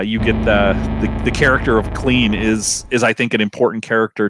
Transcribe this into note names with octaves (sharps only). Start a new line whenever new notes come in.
D#1 G#1 A3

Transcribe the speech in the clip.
you get the, the the character of clean is is I think an important character